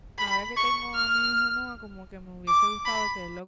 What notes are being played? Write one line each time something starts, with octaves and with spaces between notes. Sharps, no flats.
B5
C#6
F6
D6
B5